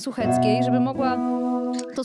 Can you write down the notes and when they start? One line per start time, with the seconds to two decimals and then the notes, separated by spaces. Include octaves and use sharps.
0.20 B2 E5
0.95 B3 E4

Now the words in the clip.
Sucheckiej, żeby mogła to